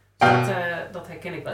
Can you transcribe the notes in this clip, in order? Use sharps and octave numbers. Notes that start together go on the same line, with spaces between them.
B2 F5 G5